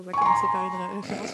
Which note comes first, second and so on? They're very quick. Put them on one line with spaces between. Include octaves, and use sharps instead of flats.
C#6 G#5 C6 A#5